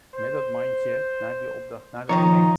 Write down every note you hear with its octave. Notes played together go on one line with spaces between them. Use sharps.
C5
G#2 D#3 F3 D#4 F4 C#5 D#5 A#5